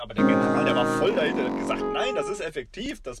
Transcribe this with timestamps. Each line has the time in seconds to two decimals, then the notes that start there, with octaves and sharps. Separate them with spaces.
0.18 B2 D#3 G#3 C4 C#4
1.09 F#1 B3
1.79 G#4